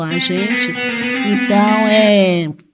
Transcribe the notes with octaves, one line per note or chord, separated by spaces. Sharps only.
C4
A#3
B3
B3
A#3
B3
C4
B3
A#3
B3
A3
A#3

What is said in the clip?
a gente. Então, é,